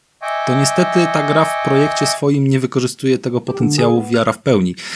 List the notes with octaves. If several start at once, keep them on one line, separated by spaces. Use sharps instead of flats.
D#5 E5 G5 G#5 C#6 D6
G4
D3
G#4
B3
F6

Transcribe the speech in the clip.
to niestety ta gra w projekcie swoim nie wykorzystuje tego potencjału wiara w pełni.